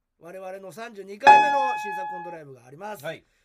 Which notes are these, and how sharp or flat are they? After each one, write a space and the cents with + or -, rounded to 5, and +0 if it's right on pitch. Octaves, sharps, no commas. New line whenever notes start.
G#5 +30